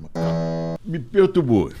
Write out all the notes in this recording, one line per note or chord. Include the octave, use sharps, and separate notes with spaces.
E2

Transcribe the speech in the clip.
mas, Me perturbou.